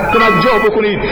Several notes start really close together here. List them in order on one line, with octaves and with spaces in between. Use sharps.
D#7 E6 C#6 B6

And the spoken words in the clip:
توجه بکنید.